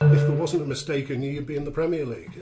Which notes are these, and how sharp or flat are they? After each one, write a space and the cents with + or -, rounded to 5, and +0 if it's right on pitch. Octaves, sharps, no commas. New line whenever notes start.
D3 -25 A4 +45